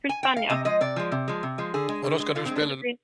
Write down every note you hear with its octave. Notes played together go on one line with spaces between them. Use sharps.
G#5
G5
F5
C3 D#5
F3 G#3 D#5
C3 D5
F3 G#3
C3
F3 G#3
C3
F3 G#3
D3 G#4
G#3
D3
G#3
D3 F4
C4
G#3
D4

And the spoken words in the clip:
Fullt band, ja. Og da skal du spille,